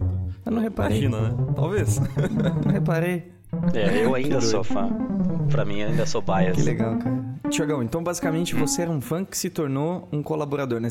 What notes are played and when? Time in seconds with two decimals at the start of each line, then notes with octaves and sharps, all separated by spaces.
0.01 F#2
0.80 G2
0.92 G#2
1.05 A2
1.19 A#2
1.29 B2
1.39 C3
1.48 D3
1.58 C#3
1.78 G#2
1.88 G#2
1.97 C#3
2.17 D3
2.37 D#3
2.46 E3
2.56 D#3
2.66 D3
2.75 D#3
3.53 E3
3.63 F3
3.83 F3
3.93 B3
4.31 C#4
4.70 C4
4.81 A#3
4.91 A3
5.00 C4
5.10 G3
5.20 F#3
5.29 E3
5.39 D#3
5.45 C#3
5.49 D3
5.88 D#3
6.28 E3
6.37 F3
6.47 E3
6.56 D3
6.67 D#3
6.80 A3
6.92 A#3
7.06 C4
7.45 D4
8.23 C#4
8.57 C4
8.62 C#4